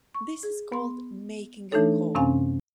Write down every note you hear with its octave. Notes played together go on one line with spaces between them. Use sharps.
C#6
G#4
B3 C6
E3 A3 D4 D#4 A4 C#5
F#2 C3 C4 C#4 F5 G#5